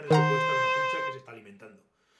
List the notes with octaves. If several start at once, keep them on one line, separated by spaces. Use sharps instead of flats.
D#3 C5 F#5 A#5